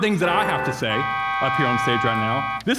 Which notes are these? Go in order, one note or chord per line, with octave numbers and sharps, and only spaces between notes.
D2 G4 B4 C5 A5 G6
G5 B5 C#6 D#6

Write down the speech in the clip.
things that I have to say up here on stage right now. This